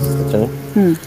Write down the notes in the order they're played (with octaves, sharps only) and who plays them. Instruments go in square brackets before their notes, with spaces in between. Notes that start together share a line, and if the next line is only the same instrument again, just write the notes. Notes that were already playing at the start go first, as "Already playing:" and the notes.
Already playing: [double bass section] D2 C#3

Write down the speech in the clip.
¿cachai? Mm.